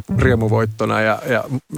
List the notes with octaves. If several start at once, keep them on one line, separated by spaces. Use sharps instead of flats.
G3
A#2
E2
G3
A2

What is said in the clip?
riemuvoittona ja, ja,